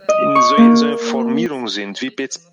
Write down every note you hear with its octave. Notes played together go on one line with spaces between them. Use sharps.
D#5
C#6
A#3